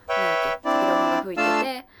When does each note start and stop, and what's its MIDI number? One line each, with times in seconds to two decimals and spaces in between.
0.09 0.53 71
0.09 0.53 73
0.09 0.53 76
0.09 0.53 79
0.65 1.19 60
0.65 1.19 62
0.65 1.19 64
0.65 1.19 74
1.37 1.61 57
1.37 1.61 62
1.37 1.61 65
1.37 1.61 77
1.37 1.61 81
1.37 1.61 88